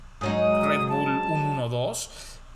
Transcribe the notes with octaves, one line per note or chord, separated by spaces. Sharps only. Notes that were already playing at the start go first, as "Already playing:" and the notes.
G#2 F#3 D#4 D#6
A5